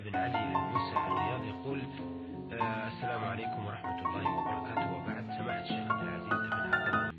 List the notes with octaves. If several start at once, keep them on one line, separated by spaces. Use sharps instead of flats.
F#2 F#5
F5 A5
C#3 F#3
A5 C6
F#2 A#5 C#6
A5 C6
C#3 F#3 C6
F#5 A#5
F2
C#3 F#3
F2
C#3 F#3
A#2 A5 C6
F3
F#5
A#2 F5
F#5
F3
F2 F#5 A#5
A#5 C#6
C#3 F3
A5 C6
A5
F2 F#5 A#5
C#3 F3 F5 A5
A2
F#5
F3
F5
A2 F#5
C#6 F6
F3
A2 D#6 F#6
D#6 F#6
F#3
F6 A6
A6
A2 D#6 F#6